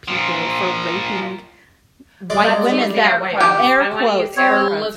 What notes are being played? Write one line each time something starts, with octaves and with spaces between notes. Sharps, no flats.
A#2 F3
G3 G#3 D5
G4
C4 C#5